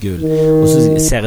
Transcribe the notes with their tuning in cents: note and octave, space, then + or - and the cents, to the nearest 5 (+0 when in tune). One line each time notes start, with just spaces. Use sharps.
D#3 +15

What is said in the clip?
gull. Og så ser